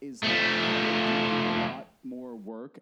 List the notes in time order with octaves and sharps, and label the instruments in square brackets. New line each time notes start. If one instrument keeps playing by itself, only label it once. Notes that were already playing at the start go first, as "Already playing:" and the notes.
[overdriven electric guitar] F3 A3